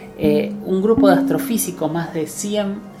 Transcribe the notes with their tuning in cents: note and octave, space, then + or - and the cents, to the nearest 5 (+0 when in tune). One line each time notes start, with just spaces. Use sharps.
G#3 -15
C#4 -30